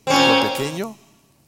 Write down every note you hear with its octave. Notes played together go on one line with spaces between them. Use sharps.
A#2 C4 C#4